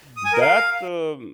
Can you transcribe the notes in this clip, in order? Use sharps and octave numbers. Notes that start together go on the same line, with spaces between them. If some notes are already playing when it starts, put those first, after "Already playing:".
D#6
G#5
A#4
F5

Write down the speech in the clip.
Bet e,